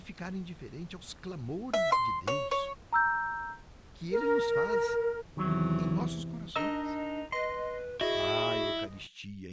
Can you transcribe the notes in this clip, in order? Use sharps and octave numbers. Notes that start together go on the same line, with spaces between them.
E5
C6
C#5
C#5
A#5 E6 G6
A#4
E2 C3 D#3 E3 F#3
D4 D#4 A#4 D#5 E6
B4 D#5 C6
E4 F#4 G#4 D#5